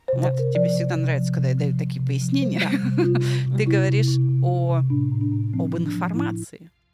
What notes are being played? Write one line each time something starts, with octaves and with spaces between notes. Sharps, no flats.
C3 C5
C5
C3
A#4
F3 D5
C3
C3
F3
C3
F3
F3
C3
F3
G3 C5
G3
C3
C3 F4
C3
C3
C3 E4
C3
C3
C3
C3
C3
A2 D4
A2
D4
A2
F3 C4
F3
D4
F3
A2 E4